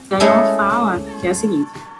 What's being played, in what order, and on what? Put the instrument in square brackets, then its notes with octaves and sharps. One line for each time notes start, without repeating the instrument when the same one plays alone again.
[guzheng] G#3 A3 C#4 E4 G#4 A4